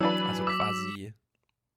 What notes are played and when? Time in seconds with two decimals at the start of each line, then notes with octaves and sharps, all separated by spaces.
0.01 E3 F#3 D4 B4 E6
0.47 D6 E6 B6